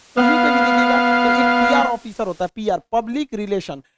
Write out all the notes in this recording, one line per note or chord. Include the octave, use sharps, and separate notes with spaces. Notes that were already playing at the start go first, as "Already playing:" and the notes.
B3 F5